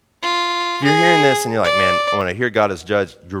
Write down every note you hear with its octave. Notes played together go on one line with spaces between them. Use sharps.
F4
G#4
D5